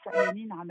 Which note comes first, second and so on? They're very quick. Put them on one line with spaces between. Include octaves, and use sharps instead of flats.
B4 E5 D#5